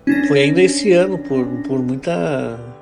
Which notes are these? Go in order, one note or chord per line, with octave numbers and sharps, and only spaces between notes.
C#4 D4 A#6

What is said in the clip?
Foi ainda esse ano, por, por, muita,